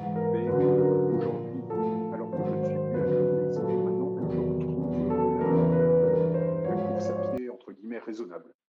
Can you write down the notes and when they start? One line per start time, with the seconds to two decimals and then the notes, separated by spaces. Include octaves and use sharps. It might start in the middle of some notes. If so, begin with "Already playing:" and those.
Already playing: G#2 E3
0.16 A#4
0.47 F#2 D3 F#3 B4
0.78 A#4
1.09 A#2 F3 A#4
1.70 A2 F3 A4
2.32 G#2 D#3 F#3 C5
2.63 C5
2.94 F2 D3 F#3 B4
3.56 A#2 F#3 A4
4.17 E2 C3 D#3 F#3
4.80 E2 B2 F#3
5.10 A4
5.41 E2 C#3 E3 A#4
5.72 B4
6.02 G2 E3 A#4
6.34 C5
6.64 G#2 F3 C#5
6.95 C5
7.05 C#5
7.16 D5